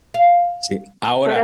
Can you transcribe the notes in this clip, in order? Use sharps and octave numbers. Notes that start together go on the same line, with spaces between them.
F5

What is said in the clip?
Sí, ahora.